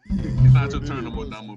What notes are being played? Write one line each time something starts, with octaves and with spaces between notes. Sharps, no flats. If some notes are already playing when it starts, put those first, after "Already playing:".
G3
F3
C#3
C3
E3
C#4
C4